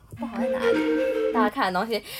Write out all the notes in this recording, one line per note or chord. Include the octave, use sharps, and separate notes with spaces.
A#3
C5
A#4
D#4
C5
A4
B3